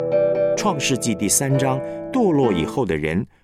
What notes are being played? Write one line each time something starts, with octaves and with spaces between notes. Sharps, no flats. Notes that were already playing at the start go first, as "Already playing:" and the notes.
Already playing: E2 C3 E3
G3
G3
A3
G2 E3
A3 C4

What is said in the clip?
创世纪第三章，堕落以后的人